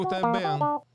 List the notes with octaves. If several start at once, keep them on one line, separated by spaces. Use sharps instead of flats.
F#4
A#3
G4
D4